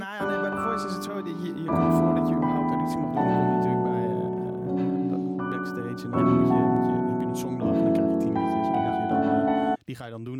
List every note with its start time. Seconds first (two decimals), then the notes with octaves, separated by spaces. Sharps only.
0.20 D3 G3 D4 D6 F#6
0.52 D6
0.57 C#6 E6
1.68 E2 D3 A3 E4 B5 D6
2.42 G5 B5
3.16 B2 F#3 A3 D4 F#5 A5
4.65 D3 F#3 C#4
5.39 D6 F#6
6.13 E2 B2 F#3 C#4 E4 C#6 E6
6.50 F#5 A5
7.61 F#2 E3 A3
8.35 G5 B5
8.74 F#5
9.10 D3 A3 C#4 F#5
9.47 F#5 A5